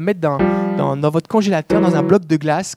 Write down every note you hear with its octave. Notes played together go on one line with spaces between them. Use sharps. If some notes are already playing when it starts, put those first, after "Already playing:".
F3 G3
E3 F#3